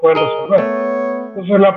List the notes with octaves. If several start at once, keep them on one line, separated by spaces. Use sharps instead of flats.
G#4 A#4 D#5
A3 B3 C#5